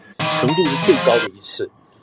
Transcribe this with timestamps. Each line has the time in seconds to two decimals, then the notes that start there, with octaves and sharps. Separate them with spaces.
0.21 D#3 E3
0.49 A#5
0.65 E3
0.83 D2 G#3
0.96 F3
1.11 A#4 C5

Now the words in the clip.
程度是最高的一次。